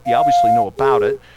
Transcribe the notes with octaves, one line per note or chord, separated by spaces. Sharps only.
F5
G#4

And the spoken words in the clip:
You obviously know about it.